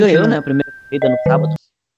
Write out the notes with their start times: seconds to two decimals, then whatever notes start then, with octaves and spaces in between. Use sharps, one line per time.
0.14 G6
1.02 D#5
1.26 D#3